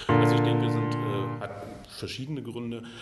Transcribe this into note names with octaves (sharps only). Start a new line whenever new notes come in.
A#2 D3